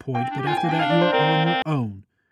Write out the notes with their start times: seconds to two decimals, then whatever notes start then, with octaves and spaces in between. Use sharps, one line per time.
0.14 A#3 G5
0.23 C4
0.31 D4
0.38 G4
0.47 F4 G#5
0.53 G5
0.57 G#5
0.63 A#3
0.69 D4 G5
0.79 D4 F5
0.90 D5
1.02 C5
1.12 C4 A#4
1.45 C4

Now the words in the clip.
point, but after that you are on your own.